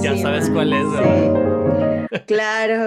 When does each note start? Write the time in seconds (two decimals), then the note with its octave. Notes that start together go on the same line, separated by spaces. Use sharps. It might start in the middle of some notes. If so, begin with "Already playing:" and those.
Already playing: G2 G3 A#3
0.40 C3 D#3 G#3
0.72 C6
0.98 D#5
1.03 G2 D#3 G3 A#3 C#5
1.19 C#5
1.35 C5
1.45 G#4
1.55 C5
1.66 G2 D#3 A#3 C#5
1.81 D#5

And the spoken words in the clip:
Ya sabes cuál es, ¿verdad? Sí. Claro,